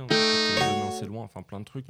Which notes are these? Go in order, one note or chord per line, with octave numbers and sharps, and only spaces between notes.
A3 D#4 G5
F#4 C#5